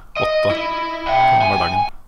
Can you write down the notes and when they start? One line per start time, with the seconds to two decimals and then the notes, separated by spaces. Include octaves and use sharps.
0.17 D#5
0.50 E4
1.07 E5 G5
1.42 G#5